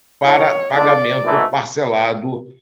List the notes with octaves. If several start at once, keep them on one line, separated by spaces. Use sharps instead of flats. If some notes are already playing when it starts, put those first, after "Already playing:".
D2 D3 F#3 C#4 E4 C#5
E2 D3 G#3 D4 D5
G#1 G#2 E3 A3